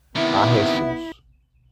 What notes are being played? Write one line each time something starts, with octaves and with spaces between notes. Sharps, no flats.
C3 D#3 B3 E4 E5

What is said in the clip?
a Jesús.